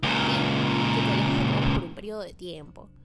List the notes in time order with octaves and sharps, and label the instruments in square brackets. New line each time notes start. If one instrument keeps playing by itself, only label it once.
[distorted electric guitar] C#2 A#2